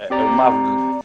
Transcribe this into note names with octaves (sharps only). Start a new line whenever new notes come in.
C4 G4 D5 A#5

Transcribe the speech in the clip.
a, uma